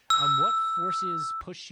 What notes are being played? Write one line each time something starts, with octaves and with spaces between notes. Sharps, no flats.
E6